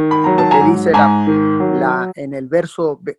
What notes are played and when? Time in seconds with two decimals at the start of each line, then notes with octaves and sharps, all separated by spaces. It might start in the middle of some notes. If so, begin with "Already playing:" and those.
Already playing: D#3
0.11 B5
0.24 F#3 A#5
0.38 A5
0.51 G#5 A#5
0.60 G#2
0.93 G#2 G#5 A#5
1.27 D#3
1.60 F#3